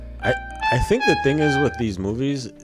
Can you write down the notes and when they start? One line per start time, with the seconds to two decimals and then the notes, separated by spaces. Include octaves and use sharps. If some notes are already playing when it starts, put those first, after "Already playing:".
0.23 G5
0.62 A5
1.01 G#5
1.40 G5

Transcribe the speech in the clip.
I I think the thing is with these movies